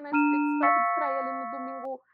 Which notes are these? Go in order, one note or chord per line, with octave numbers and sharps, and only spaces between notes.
D4 A#5 F6 D#7 E7
F5 C#6 E6 A6 B6 C#7